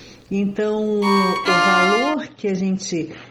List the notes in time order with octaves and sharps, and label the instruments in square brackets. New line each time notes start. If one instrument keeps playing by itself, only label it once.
[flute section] G4 A#5 B5 [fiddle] C#6
[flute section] D4 F6 [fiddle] F4